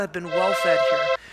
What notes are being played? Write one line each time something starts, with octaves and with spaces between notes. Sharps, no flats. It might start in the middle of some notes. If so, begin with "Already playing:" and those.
C5 E5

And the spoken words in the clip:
I've been well fed here.